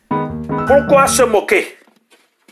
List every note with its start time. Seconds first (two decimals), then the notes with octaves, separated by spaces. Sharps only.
0.11 D#3 G#3 B3
0.29 D#2
0.49 D#3 G#3 B3
0.58 E6
0.67 D#2 F#6
0.87 D#3 F#3
1.06 D#2 E6